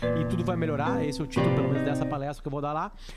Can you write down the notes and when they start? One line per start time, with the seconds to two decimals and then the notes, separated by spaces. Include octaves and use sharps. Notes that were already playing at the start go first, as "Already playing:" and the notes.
0.02 E2 A#2 B4 D5
0.86 C4 B4
1.36 A2 C3 F3 A#3 C4 G4 B4 D5
1.75 D#4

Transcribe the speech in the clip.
e tudo vai melhorar. Esse é o título, pelo menos, dessa palestra que eu vou dar lá.